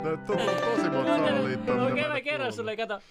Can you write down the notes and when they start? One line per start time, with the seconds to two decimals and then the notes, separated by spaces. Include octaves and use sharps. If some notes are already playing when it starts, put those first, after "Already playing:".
Already playing: C3 G3 B4
0.32 C3 F3 C5
0.47 D5
0.62 D5
0.77 C3 G3 E4
0.92 C4
1.07 D4
1.23 A2 G3 C4
1.67 B2 G3 B3